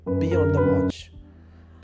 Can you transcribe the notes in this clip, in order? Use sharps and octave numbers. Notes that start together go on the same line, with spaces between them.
F#2 B4
F#2
A#4
D3
B4
F#2